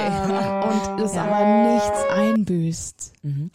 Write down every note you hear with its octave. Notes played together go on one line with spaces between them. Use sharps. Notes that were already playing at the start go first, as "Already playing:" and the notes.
G3
G#3
C#5